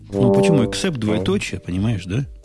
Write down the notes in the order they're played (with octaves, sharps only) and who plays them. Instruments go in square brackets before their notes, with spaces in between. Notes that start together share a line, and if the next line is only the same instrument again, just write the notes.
[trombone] G2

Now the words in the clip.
Ну, почему except двоеточие, понимаешь, да?